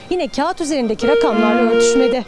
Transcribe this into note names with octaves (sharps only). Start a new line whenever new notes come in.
A#4
A#3 F4
A#4